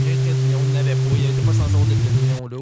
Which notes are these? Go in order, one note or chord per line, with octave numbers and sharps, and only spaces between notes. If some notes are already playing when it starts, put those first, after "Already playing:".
Already playing: C3
A#2
C3
A2
F2
G2
A2
A#2
A#2
C3